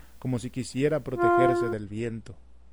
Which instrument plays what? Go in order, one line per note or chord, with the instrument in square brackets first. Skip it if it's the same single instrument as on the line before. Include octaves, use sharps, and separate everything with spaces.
[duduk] F4